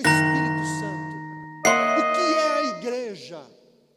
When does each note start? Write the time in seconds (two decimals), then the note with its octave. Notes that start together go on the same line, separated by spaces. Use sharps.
0.04 F#1 D#3 A#5 F#6 A#6
1.65 A#3 C#5 D#5 E5 F#5 C6 C7